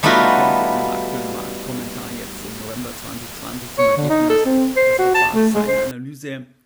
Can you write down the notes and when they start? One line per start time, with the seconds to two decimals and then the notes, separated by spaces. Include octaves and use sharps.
0.03 G3 A3 B3 D#4 F4 F#4
3.78 C#5
3.97 D3
4.10 D#4
4.30 A4
4.45 C4
4.76 C5
4.99 F#4
5.15 A5
5.34 A3
5.54 G#3
5.68 C5